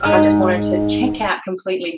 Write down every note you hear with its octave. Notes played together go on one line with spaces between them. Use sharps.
G#2 D#4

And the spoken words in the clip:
I just wanted to check out completely.